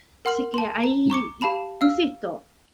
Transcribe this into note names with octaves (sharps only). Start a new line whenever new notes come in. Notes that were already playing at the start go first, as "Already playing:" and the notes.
A#4 F#5 C6 F6 F#7
A5 C6
A#5
A#5 C#6 D6 C#7
G4 F5 A5 B5 E7
F5 E6 F6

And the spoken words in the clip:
Así que ahí, insisto,